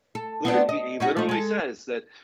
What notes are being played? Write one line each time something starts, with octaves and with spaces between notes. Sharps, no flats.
A4
B3 C4 D4
D#5
C#4 D#4 F#4
A3 D#4
G#3 A4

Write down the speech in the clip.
literally he literally says that